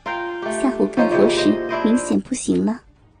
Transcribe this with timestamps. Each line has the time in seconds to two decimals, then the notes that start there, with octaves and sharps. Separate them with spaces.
0.06 F4 A#4 F5 G5
0.42 A3 G4
0.97 F3 C#4 D#4 C5
1.11 A#2 C#3 E3 G4
1.37 C5 D#5
1.69 D4 E4 C5 D#5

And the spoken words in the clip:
下午干活时明显不行了，